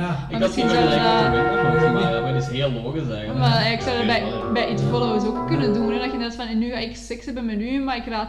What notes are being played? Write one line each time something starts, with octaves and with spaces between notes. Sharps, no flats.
F4 A#4 F#5
G4
C#5
A#2
B3
E4
C#3
C4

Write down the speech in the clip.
Maar Ik had die zou vergelijking met dat- de Ring nog nooit gemaakt, maar het is heel logisch eigenlijk. Maar eigenlijk zou Ja, bij, bij It Ja. Follows ook kunnen doen. Hè? Dat je net van, en nu ga ik seks hebben met u, maar ik raad